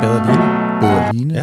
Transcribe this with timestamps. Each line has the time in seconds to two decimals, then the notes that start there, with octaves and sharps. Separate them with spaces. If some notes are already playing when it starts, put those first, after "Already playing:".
Already playing: B2 A3 F5
0.28 B2 F#3 A3
0.83 F#5
0.89 B2 G#3 G#5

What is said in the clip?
Bedre vine. Bedre vine, ja.